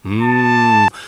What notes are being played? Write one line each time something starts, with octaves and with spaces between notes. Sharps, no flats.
A5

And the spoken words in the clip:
うん。